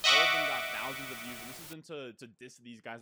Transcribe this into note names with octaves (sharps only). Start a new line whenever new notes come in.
D#5 E5 F#5 C#6 D6